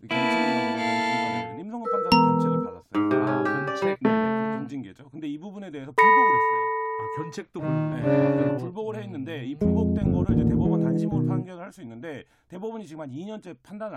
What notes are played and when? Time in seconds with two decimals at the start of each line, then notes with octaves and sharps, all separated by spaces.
0.11 A#3 B3 E4 A5
0.76 A4 F5
1.84 A#4 B4 E6
2.12 E3 G#3 B3 A#5
2.94 G#2
3.11 C3
3.27 C#4
3.45 G4
3.67 D5
3.82 G3
4.05 A3
5.98 A4 B5 A#6 C#7
7.60 D#3
8.03 C#3 D4
9.61 F2 G#3
10.01 G1 F2
10.29 A1 D#2 A#2 D3
10.65 E3 G#3
11.12 B2 D#3